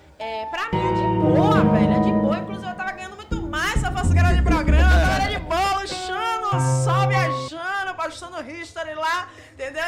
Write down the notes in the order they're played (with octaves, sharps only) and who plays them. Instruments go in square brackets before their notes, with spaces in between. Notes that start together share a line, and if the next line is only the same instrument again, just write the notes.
[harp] A5
[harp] A1 [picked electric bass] F#3 [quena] A#5
[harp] F1 [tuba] D#3 [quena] D#4
[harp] E2 C4 C#5 [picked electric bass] G#3 A3
[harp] F#3 B5 [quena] D#5
[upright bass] E4
C#3
F2
C2
D#4
C#2
C2
[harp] F#4
C3
C#6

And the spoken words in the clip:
É, pra mim é de boa, velho. É de boa. Inclusive, eu tava ganhando muito mais se eu fosse garota de programa. Eu tava de boa, luxando, só viajando, postando history lá, entendeu?